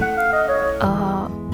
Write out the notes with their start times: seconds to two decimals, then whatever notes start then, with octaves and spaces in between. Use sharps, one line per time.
0.01 F#5
0.17 F5
0.33 D#5
0.48 C#5